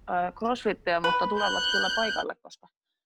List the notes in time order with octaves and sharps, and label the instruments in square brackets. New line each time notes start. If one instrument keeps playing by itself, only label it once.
[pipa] B4
[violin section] F#6 G6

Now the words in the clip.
crossfittiä, mutta tulevat kyllä paikalle, koska